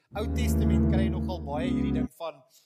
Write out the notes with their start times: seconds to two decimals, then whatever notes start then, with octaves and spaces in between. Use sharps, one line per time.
0.14 D#2 C#3 E3 A3
1.48 C#2 C#3 F#3 B3